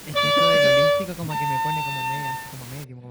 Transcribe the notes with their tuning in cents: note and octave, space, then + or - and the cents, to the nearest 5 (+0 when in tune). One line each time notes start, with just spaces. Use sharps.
D5 -30
A5 +40